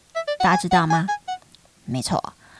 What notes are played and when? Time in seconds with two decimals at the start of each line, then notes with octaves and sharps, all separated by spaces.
0.16 E5
0.27 D5
0.40 F#5
0.52 G#5
0.71 F#5
0.90 G#5
1.08 G#5
1.28 F#5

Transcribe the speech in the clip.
大家知道吗？没错，